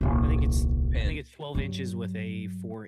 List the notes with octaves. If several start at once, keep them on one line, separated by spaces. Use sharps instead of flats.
D#1 C2
G2 F#3